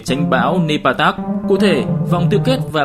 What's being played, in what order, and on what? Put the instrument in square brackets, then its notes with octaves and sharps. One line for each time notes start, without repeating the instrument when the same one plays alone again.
[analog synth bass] F3
G3
G3
G#3
G3
G#3
G3
F3
D3
F3
D#3
D3
D#3
D3